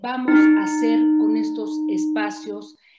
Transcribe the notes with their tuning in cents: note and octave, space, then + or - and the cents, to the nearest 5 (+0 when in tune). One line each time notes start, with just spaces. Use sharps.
D#4 -20